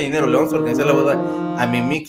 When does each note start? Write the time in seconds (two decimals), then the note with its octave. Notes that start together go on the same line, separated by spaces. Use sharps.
0.19 D#3
0.50 D#3
0.73 C3
0.81 D#3
1.13 F3